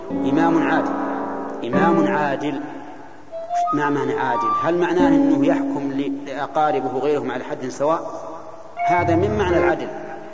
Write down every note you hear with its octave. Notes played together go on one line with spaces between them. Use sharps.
D2 G2 C#4
G3 G4 D5
E5
F5
D#6
A4
A#5
D6
C#4
F5 C#7
G2 C3
D#2
F4 C5 G#5 F6 C7